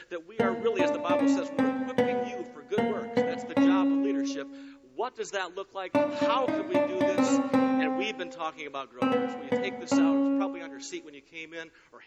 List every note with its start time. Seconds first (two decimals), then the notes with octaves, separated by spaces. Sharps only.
0.40 A#3
0.79 D4
1.10 D4
1.19 C#4
1.59 C4
1.98 B3
2.78 A#3
3.17 B3
3.57 C#4
5.95 D4
6.21 D4
6.48 D#4
6.75 D4
7.01 D4
7.18 C4
7.27 C#4
7.54 C4
9.02 C4
9.12 B3
9.52 B3
9.92 C#4